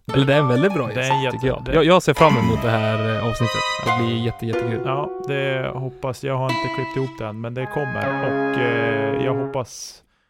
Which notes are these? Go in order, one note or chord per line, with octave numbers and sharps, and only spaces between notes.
A4
D4
D5
G#5
A5
C#3 G3 A4 B5 C6
E4 D#5
C5 B5 D#6
G2 F5 F#5 C6
F4 F#4 B4
E4
G#3 G#5
C#3